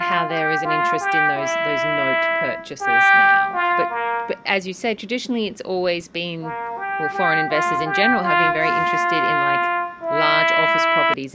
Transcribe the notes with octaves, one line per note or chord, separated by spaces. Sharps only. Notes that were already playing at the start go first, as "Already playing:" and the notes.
Already playing: F4
G4
F4
G4
E4
G4
F4
A#3
A#3
G4
G4
F4
G4
F4
F4
E4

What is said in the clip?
how there is an interest in those those note purchases now, but but as you say, traditionally it's always been well, foreign investors in general have been very interested in like large office properties